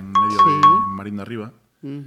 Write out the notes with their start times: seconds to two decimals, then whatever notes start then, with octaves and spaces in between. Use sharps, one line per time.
0.15 C#6
0.39 C#6
0.63 C#6